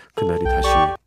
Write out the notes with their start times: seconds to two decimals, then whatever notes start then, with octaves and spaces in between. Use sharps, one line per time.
0.18 A4
0.45 B1 G5
0.64 G4 D5 C#6